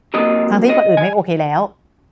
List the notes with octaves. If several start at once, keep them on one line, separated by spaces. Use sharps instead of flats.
C3 F#3 A#3 D#5
D#5
G#5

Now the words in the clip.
ทั้งที่คนอื่นไม่โอเคแล้ว